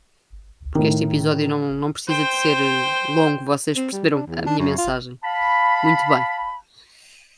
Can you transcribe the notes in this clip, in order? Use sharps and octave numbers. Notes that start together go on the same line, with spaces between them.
A2 D#3
C5 G5
C4
G3
D4
E2
D4
F#2
F4
F5 A5 B5